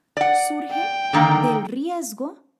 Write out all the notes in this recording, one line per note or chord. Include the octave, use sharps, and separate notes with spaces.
D5 F#5
G5
D3 D#3 A#3